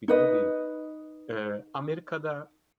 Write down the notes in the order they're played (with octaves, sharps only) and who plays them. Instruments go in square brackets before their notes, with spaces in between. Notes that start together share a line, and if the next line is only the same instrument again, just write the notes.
[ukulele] D#4 B4 D#5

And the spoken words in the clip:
bilgili değilim. Ee, Amerika'da